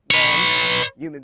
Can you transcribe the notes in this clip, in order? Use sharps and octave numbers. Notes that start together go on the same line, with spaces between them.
B4 C#5